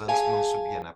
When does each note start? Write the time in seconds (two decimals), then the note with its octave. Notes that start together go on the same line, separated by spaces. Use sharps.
0.08 G#4 F5 G#5 A5